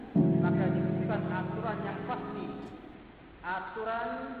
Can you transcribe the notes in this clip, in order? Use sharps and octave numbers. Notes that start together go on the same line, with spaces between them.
G#2 C#3 E3 F#3 A3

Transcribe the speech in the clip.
maka dibutuhkan aturan yang pasti aturan